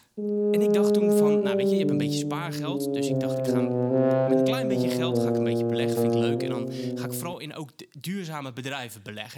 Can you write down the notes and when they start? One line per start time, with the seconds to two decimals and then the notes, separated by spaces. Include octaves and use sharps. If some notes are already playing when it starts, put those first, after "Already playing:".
0.18 G#3
1.01 G#3
1.42 G3
1.84 D3
2.24 D3
2.66 C#3
3.07 C3
3.48 B2
3.90 C3
4.31 C3
4.72 B2
5.14 A#2
5.96 A#2
6.37 C3
6.79 B2